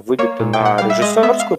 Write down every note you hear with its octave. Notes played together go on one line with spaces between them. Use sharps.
A#3 C#5
A#2
G5
A#2 F#5
G3 F5
E5
G#3 D#5
B3 E5
F5